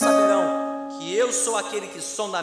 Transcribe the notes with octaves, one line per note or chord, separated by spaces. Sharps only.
C#4 D#5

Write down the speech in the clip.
saberão que eu sou aquele que sonda